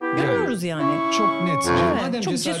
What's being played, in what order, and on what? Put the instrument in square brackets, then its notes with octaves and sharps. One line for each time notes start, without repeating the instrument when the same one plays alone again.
[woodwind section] B3 E4 G4
[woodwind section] C#4 C#6 [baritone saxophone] E4
[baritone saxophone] F2